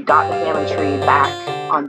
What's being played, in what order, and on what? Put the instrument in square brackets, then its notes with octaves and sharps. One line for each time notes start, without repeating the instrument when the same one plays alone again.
[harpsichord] G2 [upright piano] G5
[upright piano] G5
[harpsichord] G2 [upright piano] F5
[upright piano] D5
[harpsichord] G2 [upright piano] C5
[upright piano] D5
C5
[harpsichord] G2
[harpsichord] D3 [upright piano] C5
[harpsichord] F4
[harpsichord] D3 [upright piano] G4